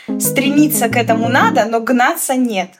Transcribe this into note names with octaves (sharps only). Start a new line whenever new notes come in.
G#3 C4
D#3 B4
G#3 C4
D#3
G#3 C4
A#2
F#3 A3 C4 D#4
A#2 C5
F#3 A3 C4 D#4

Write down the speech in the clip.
стремиться к этому надо, но гнаться нет.